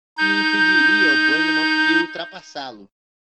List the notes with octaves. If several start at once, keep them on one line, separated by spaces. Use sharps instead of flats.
D#4 G6